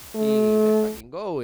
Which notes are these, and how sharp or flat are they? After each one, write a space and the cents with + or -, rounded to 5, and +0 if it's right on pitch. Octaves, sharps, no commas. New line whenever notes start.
A3 -35